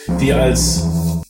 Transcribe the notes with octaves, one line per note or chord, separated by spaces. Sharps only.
C#2 F3 F#3 C4
B1 E3 G3 D4
E2 E3 F3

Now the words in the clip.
die als